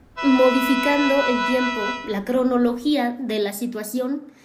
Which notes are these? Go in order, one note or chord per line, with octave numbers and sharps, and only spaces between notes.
B4 E5